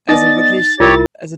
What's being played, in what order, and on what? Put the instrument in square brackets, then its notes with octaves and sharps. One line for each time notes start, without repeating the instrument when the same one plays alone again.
[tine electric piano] B3 D5 D#5 [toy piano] D#4 [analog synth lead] A6
[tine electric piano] C2 E4 [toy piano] F4 A#4 [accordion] G4 C#5